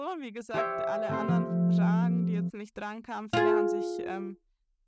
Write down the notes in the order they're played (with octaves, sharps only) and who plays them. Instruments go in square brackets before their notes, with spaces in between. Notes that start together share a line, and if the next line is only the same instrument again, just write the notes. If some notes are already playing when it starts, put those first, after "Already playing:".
[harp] G4 C5 C#5 E5
A3 C4 C5
F3
[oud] F4 G#4